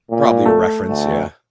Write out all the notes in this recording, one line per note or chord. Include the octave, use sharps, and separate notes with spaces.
A#2
A3
D2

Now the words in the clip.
Probably a reference, yeah.